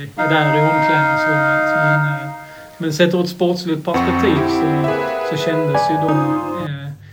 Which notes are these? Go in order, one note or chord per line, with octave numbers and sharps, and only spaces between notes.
D#4 F5
F2 C4 F#5 C#6
C4 E4 G4
A#3 G#4 B4 E5
B4
D5 G#5
D#4 F4 C5 D#6